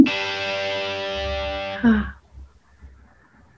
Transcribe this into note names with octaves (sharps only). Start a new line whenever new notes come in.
G3 D4